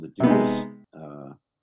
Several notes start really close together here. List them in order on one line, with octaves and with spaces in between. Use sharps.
C3 B3 D#4 G#3